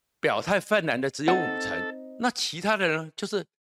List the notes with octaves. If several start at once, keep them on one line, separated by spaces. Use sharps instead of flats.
C4 D#4 A4 F#5